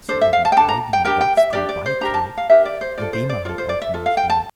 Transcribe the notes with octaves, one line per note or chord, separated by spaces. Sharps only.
D4 A4 C5
E5
F5
A5
G5
D4 A4 A5
A#5
G5
D4 G4 A#4 G5
G5
E5
D4 G4 A#4 D5
D5
C5
D4 G4 A#4 A#5
A5
F5
D4 G4 A#4 E5
D5
C5
F4 A4 D5
C5
D5
F4 A4 D5
C5
D5
E5
F4 A4
F5
G5
A5